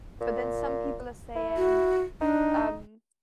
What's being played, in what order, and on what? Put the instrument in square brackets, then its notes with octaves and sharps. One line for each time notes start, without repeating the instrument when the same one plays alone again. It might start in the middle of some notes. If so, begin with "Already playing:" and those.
[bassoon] A#2
E4
[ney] F#4
[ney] D4 [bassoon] D#4